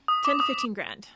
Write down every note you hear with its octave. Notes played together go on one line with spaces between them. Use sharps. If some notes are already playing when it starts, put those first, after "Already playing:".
D#6
D6
D#6